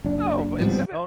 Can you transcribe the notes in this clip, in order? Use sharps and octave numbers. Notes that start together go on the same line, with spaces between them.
F#1 D4
A1 G#2 F3 G3 B3 C4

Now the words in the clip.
Não, ele deve, Não.